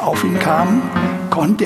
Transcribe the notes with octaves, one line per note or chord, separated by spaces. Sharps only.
G#2
F#3
F3
F3
F#3